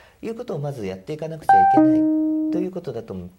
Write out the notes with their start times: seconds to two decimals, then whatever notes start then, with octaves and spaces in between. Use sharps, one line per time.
1.49 G5
1.77 D#4